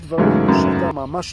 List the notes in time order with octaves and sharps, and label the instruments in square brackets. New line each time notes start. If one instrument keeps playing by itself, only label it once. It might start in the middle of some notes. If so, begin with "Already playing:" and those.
[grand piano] E2 C#3 F#3 A3 C#4 [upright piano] G#2
[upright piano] F#2